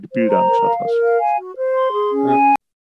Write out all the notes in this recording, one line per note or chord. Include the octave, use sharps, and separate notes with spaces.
C5
A#5
A#4
F5
A#4
F5
G#5
F#4
C5
C6
G#4
C#4
G#5